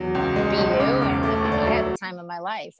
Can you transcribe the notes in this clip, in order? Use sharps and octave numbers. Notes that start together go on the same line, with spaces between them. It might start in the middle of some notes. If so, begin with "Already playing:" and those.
Already playing: E2 F#3
C#2
G#3
B1
C#3 D6
E1 D6
A3 D6
C#6
D2
D5
F#3 E5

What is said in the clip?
BU and I had the time of my life.